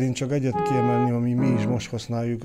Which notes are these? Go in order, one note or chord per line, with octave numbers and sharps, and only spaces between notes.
F#2 D#3 F#3 G#4
G#2 E3 G#3 C#4